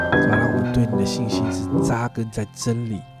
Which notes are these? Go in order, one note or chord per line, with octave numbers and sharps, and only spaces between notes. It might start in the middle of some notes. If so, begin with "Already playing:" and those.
Already playing: F2 G6
D3 G3 B3 G#6
G#6
B2
G3 B3
F#2
C#3 E3 G3